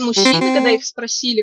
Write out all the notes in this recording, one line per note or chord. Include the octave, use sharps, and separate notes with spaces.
G3
C4
E3
C4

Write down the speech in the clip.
мужчины, когда их спросили,